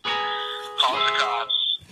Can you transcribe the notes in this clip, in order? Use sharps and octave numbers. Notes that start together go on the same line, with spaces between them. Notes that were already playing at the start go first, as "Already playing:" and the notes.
G#4 B4 C#5 F#5 G#5 A#5
G#4 C5 E5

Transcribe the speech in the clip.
Calls the cops.